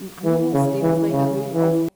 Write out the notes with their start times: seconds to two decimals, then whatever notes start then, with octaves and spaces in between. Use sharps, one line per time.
0.25 E3
0.53 C#3
0.82 E3
1.11 C#3
1.54 E3